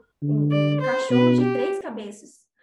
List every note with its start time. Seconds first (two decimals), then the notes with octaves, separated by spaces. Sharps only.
0.23 D3
0.52 D5
0.81 C5
1.11 B2 B4
1.41 G4